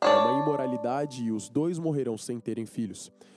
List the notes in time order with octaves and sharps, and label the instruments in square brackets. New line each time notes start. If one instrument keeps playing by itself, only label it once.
[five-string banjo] D4 C#5 D5